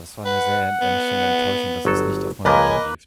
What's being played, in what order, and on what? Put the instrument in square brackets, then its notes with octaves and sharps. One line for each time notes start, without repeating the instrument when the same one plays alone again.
[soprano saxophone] B4 [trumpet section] F#5
[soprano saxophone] B3
[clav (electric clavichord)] G1 F#3 A4
[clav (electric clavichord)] C#2 F3 [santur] A#3 B4 [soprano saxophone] D#5 [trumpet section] G#5